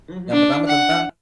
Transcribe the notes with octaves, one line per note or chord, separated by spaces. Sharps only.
D4
F#5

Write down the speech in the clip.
Mhm. Yang pertama tentang